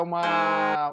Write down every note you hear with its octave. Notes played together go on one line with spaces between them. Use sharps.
G#3 D#4 A#4 C5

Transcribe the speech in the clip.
uma,